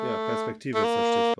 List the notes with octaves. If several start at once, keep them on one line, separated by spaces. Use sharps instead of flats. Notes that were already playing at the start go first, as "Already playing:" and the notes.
Already playing: A3
A3
A#3